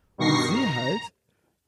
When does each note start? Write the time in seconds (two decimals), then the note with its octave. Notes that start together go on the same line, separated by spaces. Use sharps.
0.18 G2 B2 D#3 C#6 A#6 C7
0.54 A#5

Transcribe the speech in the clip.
und sehe halt,